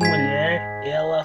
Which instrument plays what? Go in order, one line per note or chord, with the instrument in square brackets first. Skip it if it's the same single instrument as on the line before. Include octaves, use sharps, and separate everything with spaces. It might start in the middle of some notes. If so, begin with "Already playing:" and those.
[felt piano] G#2 [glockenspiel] G#5 G#6 B6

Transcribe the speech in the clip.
mulher, ela